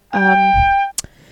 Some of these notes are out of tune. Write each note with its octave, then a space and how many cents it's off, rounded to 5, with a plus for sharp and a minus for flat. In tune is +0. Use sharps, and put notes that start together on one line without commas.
G5 +20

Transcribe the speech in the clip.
äm,